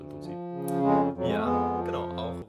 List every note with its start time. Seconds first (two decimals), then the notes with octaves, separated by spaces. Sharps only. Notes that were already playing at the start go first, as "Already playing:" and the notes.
Already playing: D2
0.22 F3
0.52 C#3
0.82 F2 G#3
1.13 F2
1.18 F#3
1.27 G#3
1.36 A3
1.43 F2 G#3 B3
1.73 F3
2.05 F2